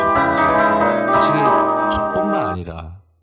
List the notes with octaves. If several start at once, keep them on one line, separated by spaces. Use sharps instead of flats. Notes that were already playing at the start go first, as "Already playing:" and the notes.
Already playing: E3 G#3 G4
C#3 E4
D#4
E3 G#3
E4
A#2 D#4
G4
G#3 D#4 E4
G#4
A#2 D#4 G4
G#3 D#4
D#3